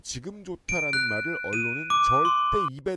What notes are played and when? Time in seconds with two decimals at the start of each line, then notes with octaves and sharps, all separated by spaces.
0.69 D7
0.93 F#6
1.53 D#7
1.90 D6
2.25 C6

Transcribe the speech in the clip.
지금 좋다라는 말을 언론은 절대 입에